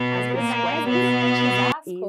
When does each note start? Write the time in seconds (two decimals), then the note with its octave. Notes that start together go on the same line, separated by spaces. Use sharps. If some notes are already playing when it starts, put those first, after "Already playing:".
Already playing: B2 B3
0.36 A#2 A#3
0.87 B2 B3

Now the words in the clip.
Às vezes vai mais burocratizar as Exatamente.